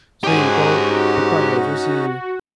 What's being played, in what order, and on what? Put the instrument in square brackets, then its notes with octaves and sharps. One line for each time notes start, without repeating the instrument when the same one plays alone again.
[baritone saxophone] G#2 [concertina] C#4 D#4 [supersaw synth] F#4 [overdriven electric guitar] G4 G#5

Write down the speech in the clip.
所以都不断的就是